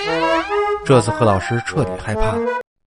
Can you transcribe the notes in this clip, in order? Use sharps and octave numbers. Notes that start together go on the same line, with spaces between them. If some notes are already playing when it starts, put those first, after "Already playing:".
E3
E4
G#4
E3
D#4
F4
G5
F#2
A3
A#3
B4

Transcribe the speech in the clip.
这次贺老师彻底害怕了，